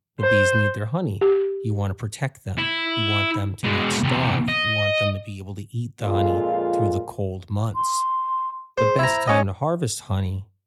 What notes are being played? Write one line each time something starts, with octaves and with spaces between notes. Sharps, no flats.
C5
G4
E4
B2 G#3
E2 C3
D#5
F2 A#2 G#3 F4
C6
G#4 C5
E4 C5 A#5
C#4 D#5